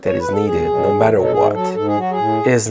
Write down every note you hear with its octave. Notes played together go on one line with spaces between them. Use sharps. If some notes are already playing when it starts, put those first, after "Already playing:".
C#5
B4
A4
E2 G#4
B2 F#3
E2
B2 F#3
A4
G#2 G#4
F#3 A4
G#2 A4
G#4
F#3 F#4
G#4
A2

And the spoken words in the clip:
that is needed, no matter what, is